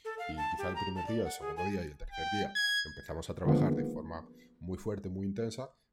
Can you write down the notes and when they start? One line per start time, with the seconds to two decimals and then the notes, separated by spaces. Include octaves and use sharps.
0.05 A4
0.19 F5
0.37 A5
0.58 G4
0.75 A#5
0.95 A5
1.07 D5
1.25 F#5
1.41 G#4
1.57 G#5
2.11 G5
2.55 G#6
3.45 D3 D#3 F3 G#3 A#3 B3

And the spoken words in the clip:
y quizá el primer día, el segundo día y el tercer día empezamos a trabajar de forma muy fuerte, muy intensa,